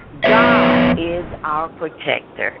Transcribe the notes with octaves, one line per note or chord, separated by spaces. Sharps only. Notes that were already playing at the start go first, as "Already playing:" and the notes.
F2 B3 B4 C#5 E5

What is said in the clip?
God is our protector.